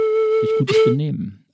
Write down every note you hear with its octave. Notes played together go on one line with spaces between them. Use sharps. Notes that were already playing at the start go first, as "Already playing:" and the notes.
Already playing: A4
G4
A4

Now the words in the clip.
durch gutes Benehmen.